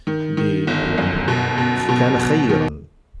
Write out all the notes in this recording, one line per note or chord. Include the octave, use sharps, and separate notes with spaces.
D#3
D#3
G1
F#2
B2
B2
B2
B2
D#3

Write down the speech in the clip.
ب يعني كان خيرا